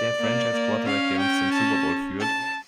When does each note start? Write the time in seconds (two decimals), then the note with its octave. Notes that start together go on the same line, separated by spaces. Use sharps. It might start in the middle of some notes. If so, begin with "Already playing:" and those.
Already playing: D5
0.19 A#3
0.53 A#3
0.86 C#4 F5
1.19 G5
1.52 A5
2.20 A5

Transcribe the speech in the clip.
der Franchise Quarterback, der uns zum Super Bowl führt?